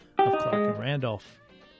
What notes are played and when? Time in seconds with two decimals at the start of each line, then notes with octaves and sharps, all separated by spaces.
0.19 G4
0.33 D#4
0.53 G#3